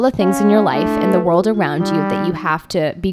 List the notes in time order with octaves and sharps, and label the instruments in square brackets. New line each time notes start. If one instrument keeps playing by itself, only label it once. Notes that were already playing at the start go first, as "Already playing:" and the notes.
[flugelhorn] C#4 [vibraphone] F5
[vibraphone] E4
[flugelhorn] A3 [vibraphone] D4
[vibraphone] B4
F4
F4
[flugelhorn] G3 [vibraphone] D#4
[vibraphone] D#4
D#4